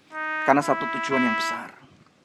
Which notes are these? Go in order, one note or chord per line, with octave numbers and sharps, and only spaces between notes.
D#4
E4
E4